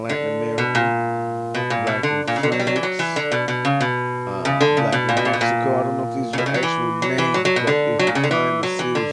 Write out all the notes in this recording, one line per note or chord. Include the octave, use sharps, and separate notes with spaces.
D3
B2
A#2
B2
A#2
B2
D3
A#2
C#3
D3
F#3
G3
F#3
E3
F#3
E3
D3
B2
B2
C#3
B2
C#3
D3
C#3
B2
A#2
B2
A#2
B2
A#2
C#3
B2
C#3
F#3
E3
F#3
E3
F#3
F#3
B2
D3
F#3
A#2
C#3
D3
E3
F#3
E3
D3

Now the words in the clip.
latin america black in france uh, Black in Mexico. I don't know if these are actual names, but if you find the series,